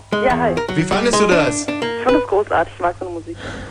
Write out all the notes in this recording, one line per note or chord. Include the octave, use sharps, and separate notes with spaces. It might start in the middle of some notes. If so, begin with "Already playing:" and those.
G#3
E2
A#4
F#3
G3
G#3
D4
D4
A#3
B4